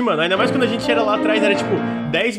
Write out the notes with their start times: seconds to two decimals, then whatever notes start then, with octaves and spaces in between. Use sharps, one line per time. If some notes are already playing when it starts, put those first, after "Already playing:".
Already playing: A#3
0.36 A#1 A2 F3 C4
0.83 D4
0.95 C4
1.16 C4 D#4
1.36 A#3 D4
1.54 A#1 A2 F3 A#3
1.77 A#3